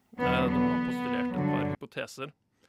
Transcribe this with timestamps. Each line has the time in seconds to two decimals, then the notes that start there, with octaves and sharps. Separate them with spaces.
0.19 E2 D3 F#3 B3
0.48 B3
1.35 G2 D3 F#3